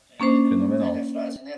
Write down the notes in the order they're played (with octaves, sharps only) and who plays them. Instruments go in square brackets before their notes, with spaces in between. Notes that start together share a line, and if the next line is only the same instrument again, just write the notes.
[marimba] A#3 C#4 D4 C5